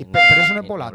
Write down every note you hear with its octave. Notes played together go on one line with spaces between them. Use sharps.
F5